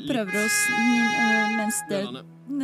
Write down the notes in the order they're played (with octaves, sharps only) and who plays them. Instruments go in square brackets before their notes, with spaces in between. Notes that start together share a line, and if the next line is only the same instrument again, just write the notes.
[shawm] G#4
[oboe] G#5